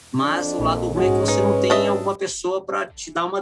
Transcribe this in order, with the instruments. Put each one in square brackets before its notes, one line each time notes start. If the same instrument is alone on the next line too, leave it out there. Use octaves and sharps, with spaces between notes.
[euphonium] F2 [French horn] D4
[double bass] A#1
[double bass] G#2 G#3 [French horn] C#4 [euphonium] F#4
[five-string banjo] D#4 [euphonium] B4
[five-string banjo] D4 D#5 E5